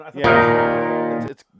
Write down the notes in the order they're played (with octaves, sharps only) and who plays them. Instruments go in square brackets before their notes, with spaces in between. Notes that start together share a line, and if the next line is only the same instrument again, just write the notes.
[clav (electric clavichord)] D#2 D#4 A#4 [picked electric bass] A#2